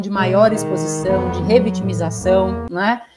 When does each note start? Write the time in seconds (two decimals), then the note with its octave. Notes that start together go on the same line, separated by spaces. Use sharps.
0.16 B2 G#3
0.49 D#3
1.07 F2 B3
1.43 F#3
1.80 A2
2.22 E2 A#3